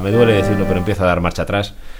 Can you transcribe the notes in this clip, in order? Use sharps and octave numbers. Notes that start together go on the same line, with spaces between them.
D#2 G3 G4 D5